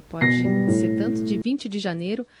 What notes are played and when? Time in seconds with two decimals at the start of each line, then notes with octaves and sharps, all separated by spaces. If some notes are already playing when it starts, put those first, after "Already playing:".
0.21 B2 A#6 C7
0.44 G3
0.67 A2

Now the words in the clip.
Pode ser tanto de 20 de janeiro